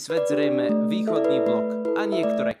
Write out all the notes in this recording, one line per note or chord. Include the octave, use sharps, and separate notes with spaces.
B4
D5
D4 G4
D5
A3
E4 A4 E5
D5
B4 E5
A3 B4
E4 A4 B4
E5
A3 D5